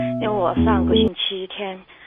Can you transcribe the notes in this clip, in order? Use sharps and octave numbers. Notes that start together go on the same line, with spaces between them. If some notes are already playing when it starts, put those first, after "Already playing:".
Already playing: B2 E5
B3
E2
A3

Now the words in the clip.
因为我上个星期天，